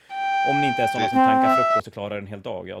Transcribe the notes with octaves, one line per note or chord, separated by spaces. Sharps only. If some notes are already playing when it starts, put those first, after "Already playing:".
G5
C4
E5